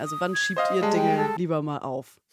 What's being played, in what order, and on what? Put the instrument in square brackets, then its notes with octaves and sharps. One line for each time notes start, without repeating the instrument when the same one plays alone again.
[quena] D#6
G#6
[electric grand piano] C5 D#5 F5 [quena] D#6
[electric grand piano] G3 G#3 [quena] A5
[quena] G5
A4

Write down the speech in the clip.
Also wann schiebt ihr Dinge lieber mal auf?